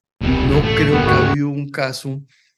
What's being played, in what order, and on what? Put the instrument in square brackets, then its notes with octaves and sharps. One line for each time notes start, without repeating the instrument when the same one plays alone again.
[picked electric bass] E1 C#2 [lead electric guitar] A#2 G3
[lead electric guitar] F#2
[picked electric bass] A1 F#2 [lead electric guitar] A3
[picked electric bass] E1 [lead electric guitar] G3 A#3 [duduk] B3
[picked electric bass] D2 G#2 A3 [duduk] F#4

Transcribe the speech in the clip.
no creo que ha habido un caso